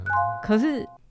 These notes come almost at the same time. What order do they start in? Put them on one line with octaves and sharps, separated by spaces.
F#6 G#5 C6 F5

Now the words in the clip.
可是